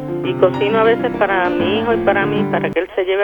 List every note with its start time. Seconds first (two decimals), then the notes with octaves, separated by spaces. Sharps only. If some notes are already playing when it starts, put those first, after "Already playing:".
Already playing: D3 C4
0.08 F3
0.24 C3
0.39 C3
0.54 D4 A#5
0.69 G3
0.84 F4
0.99 E3
1.14 A#3
1.30 F3
1.45 D4
1.60 A2
1.75 A#3
1.91 F3
2.06 D4
2.21 D3
2.36 G3
2.51 E3